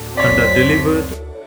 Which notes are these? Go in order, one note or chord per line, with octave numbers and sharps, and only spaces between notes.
F#2 C4 C#5 D5 B6